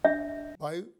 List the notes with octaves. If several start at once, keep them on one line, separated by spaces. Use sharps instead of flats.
D4 E5